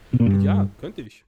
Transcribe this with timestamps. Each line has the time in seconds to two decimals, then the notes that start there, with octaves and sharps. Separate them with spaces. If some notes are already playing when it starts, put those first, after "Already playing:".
0.13 B2
0.20 A#2
0.26 G2